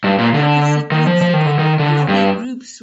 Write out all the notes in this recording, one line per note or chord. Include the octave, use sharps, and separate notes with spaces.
G2
A#2
D3
D#3
F3
F3
D#3
D3
D#3
D3
G2